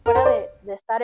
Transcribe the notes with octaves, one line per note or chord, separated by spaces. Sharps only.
A#4
C5
D5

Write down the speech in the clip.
fuera de, estar